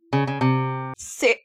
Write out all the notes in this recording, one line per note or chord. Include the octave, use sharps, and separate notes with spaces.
C#3
C#3
C3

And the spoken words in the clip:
Sa-